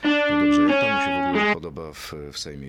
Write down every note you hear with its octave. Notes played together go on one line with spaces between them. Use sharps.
D4
C#4
G#3